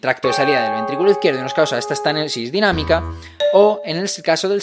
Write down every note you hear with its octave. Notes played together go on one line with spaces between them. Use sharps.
G#4 C#5 G5
E2
D5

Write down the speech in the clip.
tracto de salida del ventrículo izquierdo y nos causa esta estenosis dinámica, o en el caso del